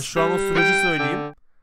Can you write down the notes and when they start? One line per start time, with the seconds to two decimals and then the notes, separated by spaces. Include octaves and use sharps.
0.16 G3
0.55 G5
0.99 D3